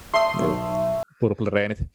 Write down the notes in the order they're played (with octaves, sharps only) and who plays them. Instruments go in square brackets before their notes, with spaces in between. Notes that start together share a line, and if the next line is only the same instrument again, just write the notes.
[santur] A3 D#6 [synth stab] C6
[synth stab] B1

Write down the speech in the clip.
Joo. purple reinit.